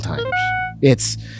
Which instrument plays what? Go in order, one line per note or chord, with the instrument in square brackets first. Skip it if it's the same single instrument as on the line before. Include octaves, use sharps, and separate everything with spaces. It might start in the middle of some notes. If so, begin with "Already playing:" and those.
[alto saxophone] A#4
C5
F#5